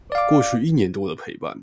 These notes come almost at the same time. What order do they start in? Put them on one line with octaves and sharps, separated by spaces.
D5 F5 D6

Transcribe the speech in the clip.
过去一年多的陪伴。